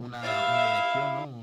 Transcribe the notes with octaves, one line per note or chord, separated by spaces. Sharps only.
E4 G4 E5 F5